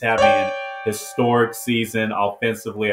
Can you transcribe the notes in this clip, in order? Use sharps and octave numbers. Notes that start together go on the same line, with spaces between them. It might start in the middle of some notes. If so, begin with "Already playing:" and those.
C#5 D5 G5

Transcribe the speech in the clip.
having an historic season offensively